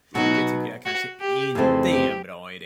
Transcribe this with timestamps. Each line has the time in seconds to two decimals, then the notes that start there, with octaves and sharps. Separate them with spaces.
0.15 B2 F#3 B3 D#4 F#4
0.85 F#4
1.20 G4
1.55 F2 C#3 E3 A3 C4
1.91 G4